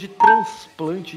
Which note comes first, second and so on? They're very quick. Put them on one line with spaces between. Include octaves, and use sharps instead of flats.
A#5 A5 G6